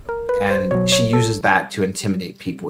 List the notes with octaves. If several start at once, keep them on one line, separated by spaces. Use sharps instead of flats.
A#4
B4
C5
B2 F#3 C#5
C#5
A4